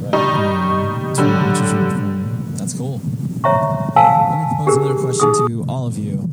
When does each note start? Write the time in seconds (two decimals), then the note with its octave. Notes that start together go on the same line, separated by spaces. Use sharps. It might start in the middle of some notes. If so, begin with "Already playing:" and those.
0.13 G3 D#4 C#6
1.18 D3 F#3 G3
3.44 C#5 E5 A#5 C#6
3.96 F5 F#5 G#5 A5 E6
4.66 D4 G4 G#4 A#4
5.20 D#4 G#4 D#6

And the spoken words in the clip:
uh, to it which is really fun That's cool. Let me pose another question to all of you.